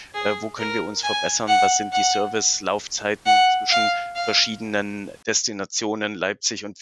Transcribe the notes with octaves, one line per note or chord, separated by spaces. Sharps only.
G#4
A#4
G#5
F#5
F#5
F#5
F5
F5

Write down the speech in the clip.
äh, wo können wir uns verbessern, was sind die Service-Laufzeiten zwischen verschiedenen Destinationen, Leipzig und